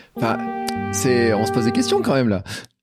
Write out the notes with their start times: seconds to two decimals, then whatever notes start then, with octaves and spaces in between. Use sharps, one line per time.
0.17 A#3 G4
0.47 A#3
0.76 G2
1.06 G2
1.36 A#3
1.66 A#3
1.95 A2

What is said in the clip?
on se pose des questions quand même là.